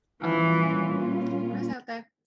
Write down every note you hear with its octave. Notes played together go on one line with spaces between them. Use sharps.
A#2 E3 G3 A#3 C#4 F4